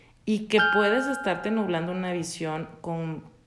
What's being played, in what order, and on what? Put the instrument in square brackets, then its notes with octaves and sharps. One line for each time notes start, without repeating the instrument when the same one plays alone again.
[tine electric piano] G#5 F6 G6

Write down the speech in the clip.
y que puedes estarte nublando una visión con